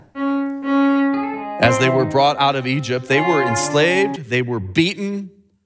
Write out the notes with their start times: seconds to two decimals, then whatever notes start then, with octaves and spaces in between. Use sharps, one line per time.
0.15 C#4
0.64 C#4
1.14 G#4
1.23 A4
1.34 G#3 G#4
1.62 F3 C4 F4
1.79 E3 E4
1.95 D#3 D#4
2.12 C4
3.10 C#3 C#4 F4
3.59 D3 D4
3.83 C#3 C#4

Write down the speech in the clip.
As they were brought out of Egypt, they were enslaved, they were beaten,